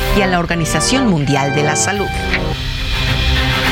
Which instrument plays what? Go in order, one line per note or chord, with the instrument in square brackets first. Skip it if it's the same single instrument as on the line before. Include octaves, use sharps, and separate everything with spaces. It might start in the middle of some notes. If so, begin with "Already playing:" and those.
Already playing: [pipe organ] C3 G3 C5
A#2 G3 D5
A2 F#3 G5
C3 D#3 F#3